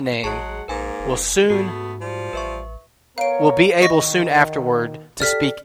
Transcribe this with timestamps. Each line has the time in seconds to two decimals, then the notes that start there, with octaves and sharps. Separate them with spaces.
0.24 A1 F#3 G#3 G#4 F#5 A5 C#6
0.68 A#1 G#2 A#3 B4 G#5
0.99 F1
1.50 G#2 A3 B3 F#4
2.00 F3 G3
2.33 A1 B4 E5 C#6
3.18 B3 A#4 C#5 F5 D7
3.82 D#3 D#5 C#6 A#6
5.20 G4 A4 D5 F6 B6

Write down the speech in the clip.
name will soon will be able soon afterward to speak